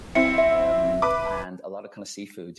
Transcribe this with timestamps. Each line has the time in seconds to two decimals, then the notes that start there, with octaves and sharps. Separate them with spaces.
0.15 C4 E4 C#7
0.38 E5
1.02 B4 D6